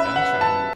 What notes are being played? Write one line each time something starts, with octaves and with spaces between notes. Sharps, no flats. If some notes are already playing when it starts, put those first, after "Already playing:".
Already playing: C#4 B4 E5
F#5
A5